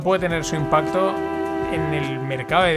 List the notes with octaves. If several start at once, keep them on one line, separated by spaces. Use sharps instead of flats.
E4 G4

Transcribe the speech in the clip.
puede tener su impacto en el mercado de